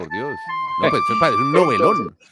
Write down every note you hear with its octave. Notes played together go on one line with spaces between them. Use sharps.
A5
A5
C6
C6
D6
C6
D6
D6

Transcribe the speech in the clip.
por Dios. No, pues es un novelón,